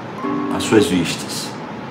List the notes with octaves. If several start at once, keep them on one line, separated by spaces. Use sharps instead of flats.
C6
B3 D4 G4 C#6
B3 D4 G4